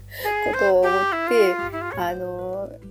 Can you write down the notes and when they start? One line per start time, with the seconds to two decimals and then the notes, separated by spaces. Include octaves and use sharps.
0.24 G#4
0.54 C5
0.83 G4
1.12 E4
1.27 F4
1.72 E4
1.81 F4
1.92 C#5